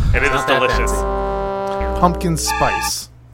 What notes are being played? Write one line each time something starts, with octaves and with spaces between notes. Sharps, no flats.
C3
G#1 G3
B1
G#5 A5 D6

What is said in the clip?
And It's is not that delicious. Pumpkin spice.